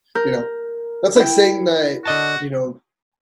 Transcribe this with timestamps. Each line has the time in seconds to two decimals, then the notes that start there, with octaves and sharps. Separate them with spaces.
0.15 A#4 G6
1.16 E4 G5
2.06 D3 F#4 D#5 A5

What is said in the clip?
you know that's like saying that you know,